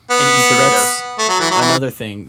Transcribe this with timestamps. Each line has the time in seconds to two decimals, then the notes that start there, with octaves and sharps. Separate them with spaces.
0.10 B3
1.19 A3
1.29 F#3
1.40 E3
1.51 F#3
1.61 E3